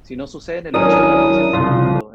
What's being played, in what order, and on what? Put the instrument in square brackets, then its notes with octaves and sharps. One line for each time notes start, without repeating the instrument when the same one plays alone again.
[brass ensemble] G#1 E4 [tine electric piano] F#3 C#4 [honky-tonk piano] D4 A#4 D#7 [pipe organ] D#6
[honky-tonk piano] C2 [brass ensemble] C#3 F3 [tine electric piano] F4